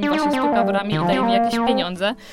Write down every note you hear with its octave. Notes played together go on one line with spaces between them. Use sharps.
D4
D#4
D4
C4
D4
A#3
G3
D#3
F3
C4
A#3
A#3
C4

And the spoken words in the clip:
mi właśnie stuka w ramię i daje mi jakieś pieniądze,